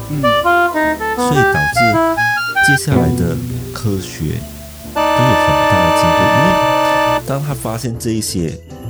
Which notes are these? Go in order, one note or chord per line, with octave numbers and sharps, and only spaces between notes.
D5
F4
D#4
A4
B3
G4
G#5
F5
E4
G#5
F6
G5
F2 B2 B3
D#4 D5 A5 F#6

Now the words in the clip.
嗯所以导致接下来的科学都有很大的进步。因为当他发现这一些